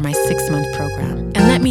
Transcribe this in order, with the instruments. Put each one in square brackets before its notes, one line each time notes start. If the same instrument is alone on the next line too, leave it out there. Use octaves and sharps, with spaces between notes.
[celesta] G4 A#4 C5 [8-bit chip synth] G#5
[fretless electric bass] B1 A#2 F3
[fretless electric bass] A#1 E2 [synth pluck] F3 [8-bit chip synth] A#4 G5 A5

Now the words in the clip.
my six month program. And let me